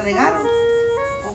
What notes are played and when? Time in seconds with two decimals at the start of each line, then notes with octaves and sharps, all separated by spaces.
0.11 F#4
0.22 G#4
0.33 G#4
0.43 A#4
0.97 C#5